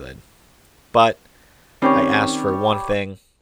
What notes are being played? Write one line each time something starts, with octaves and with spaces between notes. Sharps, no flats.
D#3 G3 C4 C#4 G4 C#5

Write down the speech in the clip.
lid. But I asked for one thing,